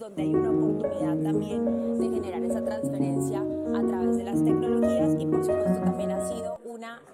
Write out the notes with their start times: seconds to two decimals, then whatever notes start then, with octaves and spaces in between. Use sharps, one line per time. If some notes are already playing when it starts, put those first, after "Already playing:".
0.17 D#3
0.34 F#4
0.50 D#3
0.67 G#3
0.84 C#5
1.00 D#3
1.17 D#3
1.34 G#3
1.50 A#3
1.66 C#5
1.83 A#3
1.99 F#4
2.16 F#4
2.33 A#3
2.50 C#5
2.66 C#5
2.83 C#3
3.00 C#3
3.16 F#4
3.33 D#4
3.49 D#4
3.65 A#3
3.82 F#4
4.00 A#3
4.15 A#3
4.33 D#3
4.49 F#4
4.66 A#3
4.82 D#5
4.99 D#3
5.15 D#3
5.32 F#4
5.49 D#5
5.65 F#3
5.82 F#3
5.99 D#5
6.16 D#5
6.32 D#5